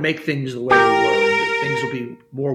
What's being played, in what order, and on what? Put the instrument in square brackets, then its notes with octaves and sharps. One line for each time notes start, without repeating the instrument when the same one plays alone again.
[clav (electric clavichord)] G4 [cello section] A#4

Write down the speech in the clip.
make things the way they were, and things will be more